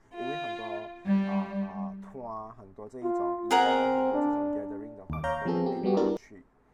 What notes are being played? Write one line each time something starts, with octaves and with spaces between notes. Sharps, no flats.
F4
G3
F4
C4 G#4 A#4 F#5
D4
D#2 D6
C#5 F5 A#5 G6
F3 B3 C4 G#4 A4
G4
G3 B3 F#4 G4
D4 E4 F#4 A#4 D5